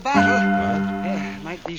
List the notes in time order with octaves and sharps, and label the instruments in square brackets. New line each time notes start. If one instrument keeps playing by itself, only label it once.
[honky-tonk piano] G2 F5 F#6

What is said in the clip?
battle. What? Yeah, might be